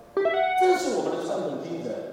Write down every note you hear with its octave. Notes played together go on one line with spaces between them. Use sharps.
G4
E5
F#5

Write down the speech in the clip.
这是我们的传统精神，